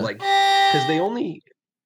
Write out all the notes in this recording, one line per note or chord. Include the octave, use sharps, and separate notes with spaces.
G4 A#6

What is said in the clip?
like because they only